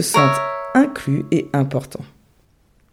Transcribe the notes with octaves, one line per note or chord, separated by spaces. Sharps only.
A#4 C#5 E5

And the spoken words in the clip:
sente inclus et important.